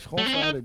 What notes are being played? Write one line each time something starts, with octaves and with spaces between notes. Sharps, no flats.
A3
C4
C#4
D#4